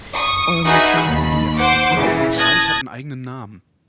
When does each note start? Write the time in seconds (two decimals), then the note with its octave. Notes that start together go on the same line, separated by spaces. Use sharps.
0.15 C#6 D#6
0.65 D#4 F#4 G#4 B4 D#5 E5
1.02 D#2 B5
1.57 C5 F#5 D6
1.96 A#2 C#3 E3
2.37 A5 D#6 F#6 G#6 A#6